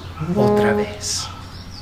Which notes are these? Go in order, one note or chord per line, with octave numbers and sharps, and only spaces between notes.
D#3
F3
G#3